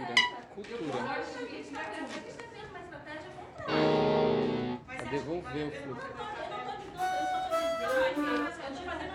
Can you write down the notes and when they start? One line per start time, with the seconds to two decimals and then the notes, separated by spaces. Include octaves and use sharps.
0.17 B5
3.69 D#2 B2 D#3 A3 G4 G#4 C#5
6.99 F#5
7.50 E5
7.88 C5
8.15 D4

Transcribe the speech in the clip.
estratégia. Eu Cultura. concordo. A gente está criando a gente está criando uma estratégia contrária. Mas Pra você acha que devolver vale a o fluxo. Eu, eu, não tô, não eu só estou dizendo que então, eu estou eu fazendo